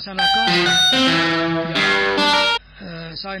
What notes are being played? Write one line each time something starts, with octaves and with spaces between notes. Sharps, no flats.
G5
F3
F#5
C4
E3
G2
D4
A#4